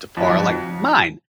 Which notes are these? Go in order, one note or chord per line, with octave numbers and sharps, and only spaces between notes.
F2
F#3
F2